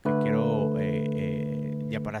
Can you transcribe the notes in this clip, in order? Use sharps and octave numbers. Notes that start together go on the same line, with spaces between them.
D3 A3 B4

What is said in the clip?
que quiero eh, eh, ya para